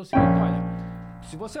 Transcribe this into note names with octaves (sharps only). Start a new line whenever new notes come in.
A#1 C#4 G5